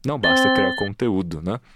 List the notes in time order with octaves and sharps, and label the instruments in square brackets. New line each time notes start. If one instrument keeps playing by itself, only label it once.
[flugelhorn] C4 [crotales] A6 G7